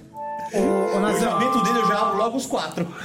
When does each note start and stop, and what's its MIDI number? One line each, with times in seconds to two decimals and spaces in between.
0.14 0.46 74
0.14 0.46 81
0.52 1.26 65
0.52 1.26 69
0.52 1.26 71
0.52 1.26 77
1.32 2.24 69
1.32 2.24 79
1.32 2.24 84
1.32 2.24 86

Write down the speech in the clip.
Eu já Nazão, meto o dedo, eu já abro logo os quatro.